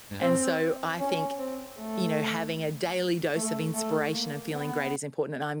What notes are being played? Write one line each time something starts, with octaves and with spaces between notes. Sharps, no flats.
C4
C#4
C4
A3
A3
A3
A#3
B3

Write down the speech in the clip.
And so I think you know having a daily dose of inspiration and feeling great is important and I'm